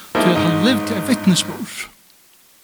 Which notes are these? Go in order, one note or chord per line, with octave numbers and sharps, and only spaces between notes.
F3 G3 G#3 A#3 D#4 E4
G1 G#2 D#4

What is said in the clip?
tog at han levde i en vittnesbord